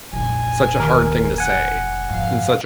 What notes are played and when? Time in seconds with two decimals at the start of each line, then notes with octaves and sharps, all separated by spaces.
0.13 F1 A#1 G#5
0.79 D#2 A#4
1.38 F#5 G#5
2.10 F2 G#2 F5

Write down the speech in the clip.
such a hard thing to say and such